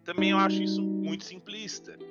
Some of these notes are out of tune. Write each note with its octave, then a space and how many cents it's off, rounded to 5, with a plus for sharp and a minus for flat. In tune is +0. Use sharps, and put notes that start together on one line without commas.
G3 +0 D#4 +0 F#4 -20